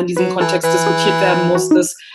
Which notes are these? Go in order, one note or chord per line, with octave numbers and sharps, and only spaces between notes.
F#3 B4
E3 A4
E3 B4
G#4
F#4
D#4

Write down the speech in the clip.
in diesem Kontext diskutiert werden muss, ist,